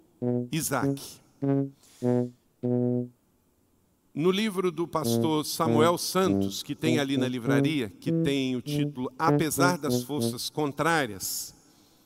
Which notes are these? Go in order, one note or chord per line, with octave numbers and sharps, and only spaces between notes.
B2
C#3
C#3
B2
B2
A#2
A#2
G2
B2
B2
C#3
E3
D3
D3
C#3
B2
A#2